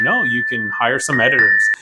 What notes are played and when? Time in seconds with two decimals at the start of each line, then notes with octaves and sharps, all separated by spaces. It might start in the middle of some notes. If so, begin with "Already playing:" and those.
Already playing: A6
1.13 A#6
1.39 A6